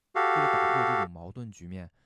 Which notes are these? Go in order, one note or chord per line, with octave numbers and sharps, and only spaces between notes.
F#4 G4 A4 F5